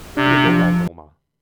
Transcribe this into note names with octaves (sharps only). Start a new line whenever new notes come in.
C3 D4
F3